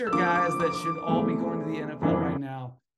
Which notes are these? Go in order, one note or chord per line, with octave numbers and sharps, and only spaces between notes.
E6
D3 F3 A#3 D6
D6
D6
E2 C3 E3 A3
F2 C3 E3 A#3 D4